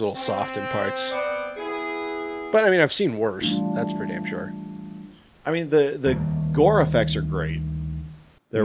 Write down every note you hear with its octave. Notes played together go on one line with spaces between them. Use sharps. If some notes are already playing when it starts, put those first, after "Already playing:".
C4
B3 C4 D5 F#5
B3 E4 G#4
E3 G3 A3 D4 F4
D2 D#3 G3 A#3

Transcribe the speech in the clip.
a little soft in parts, but I mean, I've seen worse. That's for damn sure. I mean the the gore effects are great. They're